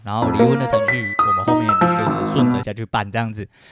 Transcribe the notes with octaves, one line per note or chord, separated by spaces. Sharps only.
F2
A#3
C#5
B6
D#6
D#4
E6
F3
G#1
B2